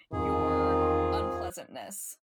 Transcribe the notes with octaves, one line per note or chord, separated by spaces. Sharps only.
E2 D#3 C4 F4 G#4